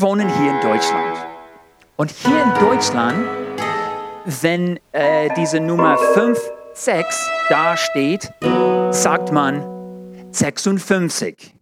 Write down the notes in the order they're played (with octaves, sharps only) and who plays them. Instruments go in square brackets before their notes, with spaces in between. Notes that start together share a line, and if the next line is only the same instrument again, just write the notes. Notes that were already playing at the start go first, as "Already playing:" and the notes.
[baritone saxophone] E2
[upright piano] B1 [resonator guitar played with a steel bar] B3 [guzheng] B4
[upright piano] G#1 G#2 D7 [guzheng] A#4
[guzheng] E5
G#4 A4 D#5
[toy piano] F4 F5 F#5
D#5 A5
F#4 G4 B4 D#5 A#5
A#4 D5
[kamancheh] E5
[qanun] F#3 B3 D#5